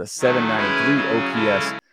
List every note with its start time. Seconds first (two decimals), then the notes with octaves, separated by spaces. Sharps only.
0.19 D#3 F#3 A3
0.56 G#3 C#4 E4 G#4 B4
0.93 C#3 F#3 C#4
1.30 C#3 G#3 C#4 E4 A4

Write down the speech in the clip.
a 793 OPS